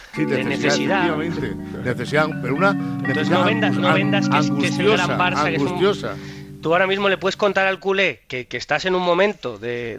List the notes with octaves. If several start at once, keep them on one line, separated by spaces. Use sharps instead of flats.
A3 D4 F#4 B4
F#3
A3 D4 F#4 B4
F#2
E3 G3
F#2
E3 G3
D3
F#3 C#4
D3
F#3 C#4
B2
G3 D4
B2
G3 D4
C#3
G3 B3 D4
C#3
G3 B3 D4
E2
D3 G3 D4 G4
E2
D3 G3 D4 G4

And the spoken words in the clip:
Sí, necesidad, necesidad. efectivamente. Necesidad, pero una necesidad no vendas, angus- no an- vendas que, es, que es el gran angustiosa, Barça, que es un- angustiosa. Tú ahora mismo le puedes contar al culé que, que estás en un momento de,